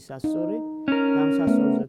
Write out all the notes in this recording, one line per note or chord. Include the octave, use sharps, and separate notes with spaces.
D#4
C#4 A#4
A3 B3